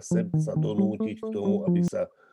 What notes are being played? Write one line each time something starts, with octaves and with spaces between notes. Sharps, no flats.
F3
D#3
D#3
G3
A3
A3
G3
F3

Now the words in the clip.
sa donútiť k tomu, aby sa